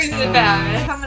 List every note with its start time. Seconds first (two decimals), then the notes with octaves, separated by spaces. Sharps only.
0.12 A2
0.24 F#3
0.34 B2 E3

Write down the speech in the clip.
y dice, espérame, déjame